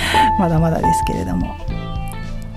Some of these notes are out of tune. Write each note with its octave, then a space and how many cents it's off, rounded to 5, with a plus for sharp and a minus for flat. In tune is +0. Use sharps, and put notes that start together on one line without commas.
A5 -15
A5 -5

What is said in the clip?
まだまだですけれども。